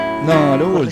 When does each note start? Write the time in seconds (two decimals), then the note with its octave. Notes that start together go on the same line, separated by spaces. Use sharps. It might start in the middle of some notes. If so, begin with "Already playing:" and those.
Already playing: A2 F#3 C#4 E4
0.30 A2 F#3 C#4 E4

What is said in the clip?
No, lo Pues último.